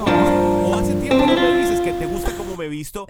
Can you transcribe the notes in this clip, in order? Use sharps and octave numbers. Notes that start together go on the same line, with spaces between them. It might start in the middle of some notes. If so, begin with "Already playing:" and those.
G2 F3 A#3 D4
C4
D4
E4
F4